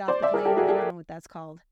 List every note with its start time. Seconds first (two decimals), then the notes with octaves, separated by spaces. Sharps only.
0.08 C5 D5
0.22 D5 E5
0.34 G#4 A#4
0.45 G4 A4
0.57 F#4 G#4
0.69 G4 A4